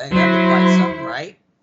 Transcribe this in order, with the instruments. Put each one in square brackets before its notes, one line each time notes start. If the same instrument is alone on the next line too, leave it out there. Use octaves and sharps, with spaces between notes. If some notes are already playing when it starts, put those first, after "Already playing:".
[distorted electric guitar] F#3 [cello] E4 C5